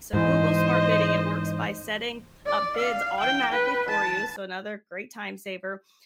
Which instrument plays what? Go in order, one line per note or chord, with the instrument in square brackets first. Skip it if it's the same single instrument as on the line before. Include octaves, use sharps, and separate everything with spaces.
[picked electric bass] G#2 E3 [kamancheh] C5 D#5
[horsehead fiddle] D5
F5
G5
B4
A5